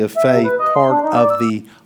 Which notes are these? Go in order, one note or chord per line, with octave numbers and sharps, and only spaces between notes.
E5
C3
B4
D#5
C6
D4
D#4
D5
E6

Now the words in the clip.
of faith, part of the